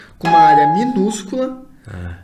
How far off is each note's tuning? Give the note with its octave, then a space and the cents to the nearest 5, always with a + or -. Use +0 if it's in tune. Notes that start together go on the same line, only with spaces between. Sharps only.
G#5 +0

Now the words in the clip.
com uma área minúscula, ah.